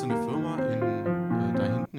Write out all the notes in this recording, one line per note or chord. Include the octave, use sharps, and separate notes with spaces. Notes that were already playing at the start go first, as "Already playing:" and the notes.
Already playing: D#3 G4
A#3
D#3
C4
F4
F3
A#2
C4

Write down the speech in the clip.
so eine Firma in, äh, da hinten